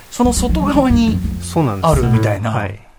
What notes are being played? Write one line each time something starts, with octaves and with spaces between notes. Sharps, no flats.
G3
G3
F3
G3
E3
G2
F2
F2
C3
B2
A2